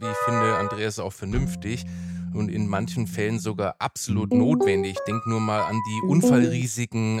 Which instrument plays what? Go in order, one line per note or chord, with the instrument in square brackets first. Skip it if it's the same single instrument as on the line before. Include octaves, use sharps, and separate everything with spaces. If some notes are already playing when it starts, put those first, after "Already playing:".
[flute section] B4 D5 G#5 D#6
[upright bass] F2 F3
[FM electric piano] G2
B3
G4
C#5
D#6
B5
F#3
B3
E3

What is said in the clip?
wie ich finde, Andreas, auch vernünftig und in manchen Fällen sogar absolut notwendig. Denk nur mal an die Unfallrisiken,